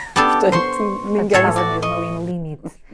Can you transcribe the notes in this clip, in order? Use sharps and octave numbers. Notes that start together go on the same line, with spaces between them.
B3 D4 G4 A4
C5 C6 C#6
A2 A4 C#5
F#4 D5
D#5 C#6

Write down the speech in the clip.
Portanto, ninguém. estava mesmo ali no limite.